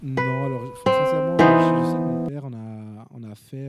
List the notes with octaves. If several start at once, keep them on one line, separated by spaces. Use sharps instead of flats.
B4
C4
E3 B3 D#4 C5